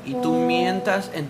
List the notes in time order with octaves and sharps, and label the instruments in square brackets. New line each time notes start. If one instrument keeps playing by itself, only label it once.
[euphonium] B3